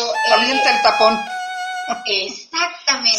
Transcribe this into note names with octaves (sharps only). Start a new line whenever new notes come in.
A5
G#5
G#5
F#5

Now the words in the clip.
Eh, el tapón. Exactamente.